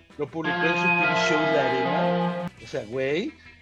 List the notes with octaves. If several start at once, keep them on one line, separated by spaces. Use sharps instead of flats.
F3 G#6
D#7
A#4 E5 F6
G#5
F3